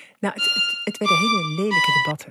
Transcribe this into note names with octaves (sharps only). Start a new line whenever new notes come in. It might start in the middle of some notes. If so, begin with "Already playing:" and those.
F6
D6
B5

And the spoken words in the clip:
Nou, het, het, het werden hele lelijke debatten.